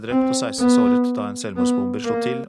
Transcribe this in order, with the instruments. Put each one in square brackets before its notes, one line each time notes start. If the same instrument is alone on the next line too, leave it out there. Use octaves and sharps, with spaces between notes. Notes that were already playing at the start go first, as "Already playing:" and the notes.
[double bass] C4
B3
B3
A#3